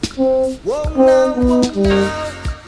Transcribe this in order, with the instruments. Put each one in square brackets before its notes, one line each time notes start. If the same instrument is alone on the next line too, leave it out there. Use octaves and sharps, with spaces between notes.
[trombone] C4
C4
B3
G3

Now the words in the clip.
Whoa now, whoa now.